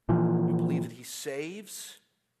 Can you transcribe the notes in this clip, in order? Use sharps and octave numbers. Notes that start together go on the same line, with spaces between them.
A#2 E3 F3